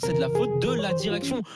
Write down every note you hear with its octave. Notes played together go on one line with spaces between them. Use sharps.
F2 C3 E3 A#4
G#4
G2 E3 A#4
C#5
C5
G4
F4
C#4